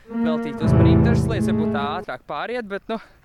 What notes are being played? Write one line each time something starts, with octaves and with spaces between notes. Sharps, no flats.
A#3
A1 E2 G#2 C3 E3 A3
G#3 A3